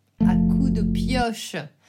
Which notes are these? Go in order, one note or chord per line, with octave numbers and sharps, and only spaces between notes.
F#1 F3 A3